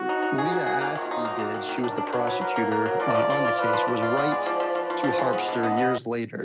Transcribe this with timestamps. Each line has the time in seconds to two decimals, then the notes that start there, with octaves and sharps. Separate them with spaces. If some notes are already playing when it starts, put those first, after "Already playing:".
Already playing: F#4
0.09 D#4
0.22 D#4
0.37 F#4 G#4
0.52 A#3
0.66 G#4
0.81 A#3
0.95 D#3 F4
1.11 D#4
1.25 A#3 F#4
1.39 A#3
1.54 D#3
1.69 D#3
1.84 D4 A#4
1.97 D4
2.13 F#3 B4
2.27 F#3
2.41 F#3 A#4
2.56 A#3
2.71 A#3 A#4
2.86 F#3
3.00 F3 D5
3.15 F3
3.30 F3
3.45 F4
3.59 F3 B4
3.73 F3
3.87 F3 D5
4.03 F4
4.17 B3
4.32 G#3
4.46 F3
4.60 F3
4.75 F3 B4
4.90 F3
5.04 F3 B4
5.18 G#3
5.33 B3 D#5
5.48 D3
5.63 B3 D#5
5.78 B3